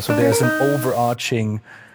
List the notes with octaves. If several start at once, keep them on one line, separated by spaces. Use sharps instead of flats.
D4
C#4
A#4
D#4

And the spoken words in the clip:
So there's an overarching,